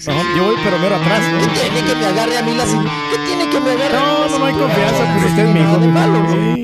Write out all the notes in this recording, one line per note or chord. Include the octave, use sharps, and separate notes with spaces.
F3
D#3
E3
D#3
D3
D#3
D3
D#3
E3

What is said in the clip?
sí, Ajá, sí. Yo voy pero mero atrás, ¿no? ¿Qué tiene que me agarre a mí la ¿Qué tiene que me agarre a mí No, la no, no hay confianza, No, pues no usted es mi hijo, malo, ¿no?